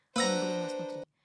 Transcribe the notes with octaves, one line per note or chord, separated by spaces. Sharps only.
A#3 D4 B4 C5 F#5 A#5 E6 A#6